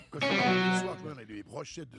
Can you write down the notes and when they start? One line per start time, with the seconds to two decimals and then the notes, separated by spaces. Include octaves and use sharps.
0.23 C#4
0.31 G3
0.39 B3
0.47 F#3